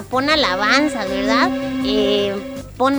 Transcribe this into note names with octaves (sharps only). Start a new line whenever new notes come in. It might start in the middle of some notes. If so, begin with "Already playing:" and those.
C4 C#5